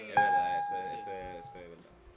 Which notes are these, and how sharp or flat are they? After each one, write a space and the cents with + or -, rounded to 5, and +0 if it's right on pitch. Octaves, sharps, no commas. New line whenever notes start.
G#5 -35